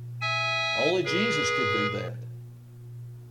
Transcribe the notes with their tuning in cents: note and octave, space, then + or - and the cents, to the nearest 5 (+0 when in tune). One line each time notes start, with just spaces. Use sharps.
E5 +0 G#5 +0 E6 -35
G#4 +0 B4 -35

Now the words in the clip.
Only Jesus could do that.